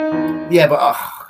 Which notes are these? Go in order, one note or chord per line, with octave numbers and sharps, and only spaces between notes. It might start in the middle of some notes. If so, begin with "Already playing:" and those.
Already playing: D#4
E2